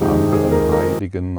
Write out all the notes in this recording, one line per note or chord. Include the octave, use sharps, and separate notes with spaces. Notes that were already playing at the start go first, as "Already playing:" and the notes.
Already playing: F2 C3 D#3 G#3 D#4 G4
G#4
A#4
A#4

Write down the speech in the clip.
anderen Heiligen